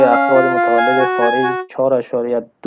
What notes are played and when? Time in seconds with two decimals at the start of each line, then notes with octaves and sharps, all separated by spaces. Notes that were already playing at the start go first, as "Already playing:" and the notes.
Already playing: C#4
0.12 F5
0.34 F4
0.56 F5
0.77 G#5
0.99 F#4
1.21 G#5
1.43 F#4